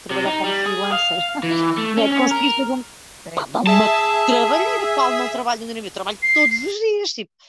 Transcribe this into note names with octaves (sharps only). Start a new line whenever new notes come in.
C3
D#4
G3
G#4
F5
E3
A3
C#4
C#4
A#4
G#4 E5 A5
C7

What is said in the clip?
trabalhar como freelancer, não é? Conseguir ter volume, pá, dá uma trabalheira, qual não trabalho no eu trabalho todos os dias, tipo,